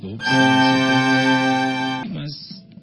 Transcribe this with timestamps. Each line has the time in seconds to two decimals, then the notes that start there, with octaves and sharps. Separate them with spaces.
0.24 C3 G5 A5 G6